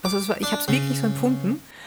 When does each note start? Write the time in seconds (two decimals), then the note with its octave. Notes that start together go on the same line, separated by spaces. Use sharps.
0.05 D6
0.43 D4
0.68 C#3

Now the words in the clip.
Also war, ich habe es wirklich so empfunden